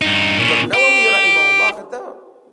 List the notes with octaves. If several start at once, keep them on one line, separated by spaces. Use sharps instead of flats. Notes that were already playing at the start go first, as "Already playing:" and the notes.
G2 D#4
A#2 C#4
G4